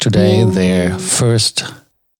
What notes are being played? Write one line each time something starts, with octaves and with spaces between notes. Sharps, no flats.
F#3